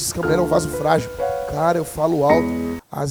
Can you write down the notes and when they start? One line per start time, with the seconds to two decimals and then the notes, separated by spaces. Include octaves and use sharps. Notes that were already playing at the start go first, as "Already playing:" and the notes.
0.23 D2 F4 A4 F6
0.73 B4
1.19 B4 C#5 F5 F#5
2.30 E2 G#3 C#5 B5 A#6 C#7